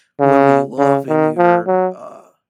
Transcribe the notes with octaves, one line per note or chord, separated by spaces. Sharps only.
C#3
C#3
D#3
F3
F#3